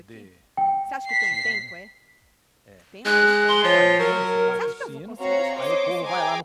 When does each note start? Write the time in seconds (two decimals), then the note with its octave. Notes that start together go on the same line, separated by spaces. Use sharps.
0.57 G5
1.06 B6 C7
3.05 G#3 F#6
3.27 F#6
3.48 C6
3.64 F3 C#5
3.99 F#3 A#4
5.18 C4 F#4 C#5 F5 A#5
5.55 C5 C#5 D#5 D6
6.06 G#4 G5 G#5 A#5 D6